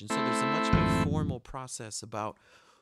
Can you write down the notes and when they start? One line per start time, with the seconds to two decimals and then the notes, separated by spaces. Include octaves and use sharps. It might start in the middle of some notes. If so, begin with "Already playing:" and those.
0.10 A3 C4 E4
0.73 G#1 F2 D3